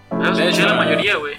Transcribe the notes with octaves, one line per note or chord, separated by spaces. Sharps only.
C3 F3 A3 C#4 E4 E5
D#4 D#5
E5
D#5
D5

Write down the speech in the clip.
Claro, De hecho, la mayoría, güey.